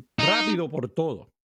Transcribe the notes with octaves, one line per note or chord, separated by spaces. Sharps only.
D#4